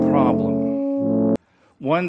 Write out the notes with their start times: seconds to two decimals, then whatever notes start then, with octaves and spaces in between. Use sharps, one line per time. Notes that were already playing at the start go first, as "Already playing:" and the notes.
Already playing: F#2 C#3 A3 C4 D#4
0.39 C#4
0.99 A2 F3 A3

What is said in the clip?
problem. One